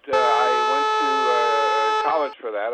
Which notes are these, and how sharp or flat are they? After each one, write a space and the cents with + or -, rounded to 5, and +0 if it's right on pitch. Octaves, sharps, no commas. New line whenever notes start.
A4 -30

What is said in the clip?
Uh, I went to uh, college for that.